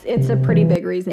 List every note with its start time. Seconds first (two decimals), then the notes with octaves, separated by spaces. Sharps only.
0.17 C3
0.49 E3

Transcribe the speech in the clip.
it's a pretty big reason.